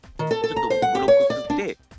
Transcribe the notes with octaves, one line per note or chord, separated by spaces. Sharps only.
D#3
A4
A4
A#5
C5
F#5
G4
C#5
D5
D4